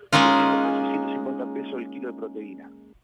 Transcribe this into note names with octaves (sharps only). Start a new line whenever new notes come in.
G#3 A#3 C#4 D#4 F4